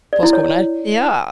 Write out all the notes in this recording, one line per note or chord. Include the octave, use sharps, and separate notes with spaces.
D5
E4
C#5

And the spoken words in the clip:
på skolen her. Ja,